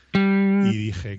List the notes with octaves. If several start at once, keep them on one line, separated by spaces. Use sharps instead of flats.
G3